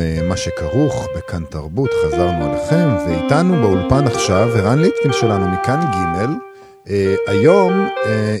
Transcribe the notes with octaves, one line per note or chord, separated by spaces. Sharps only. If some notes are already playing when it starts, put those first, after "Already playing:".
C5
A#4
F4
D4
D4
C4
A#3
C4
F4
A#4
G4
C5
A#4
A#4
A#4
A#4
G4
F4
G4
A#4
A#4
A#4
G4
C5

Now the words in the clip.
אה, מה שכרוך, בכאן תרבות, חזרנו עליכם, ואיתנו באולפן עכשיו ערן ליטבין שלנו מכאן ג', אה, היום אה,